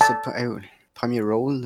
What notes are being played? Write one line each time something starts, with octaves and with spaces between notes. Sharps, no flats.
A5